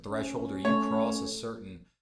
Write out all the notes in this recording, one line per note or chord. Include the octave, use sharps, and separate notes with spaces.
C#4
A3 C#5